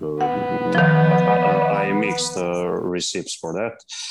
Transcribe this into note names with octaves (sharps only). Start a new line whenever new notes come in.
B3 F#5
D#3 F3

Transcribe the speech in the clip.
Uh, uh I mixed uh, recipes for that,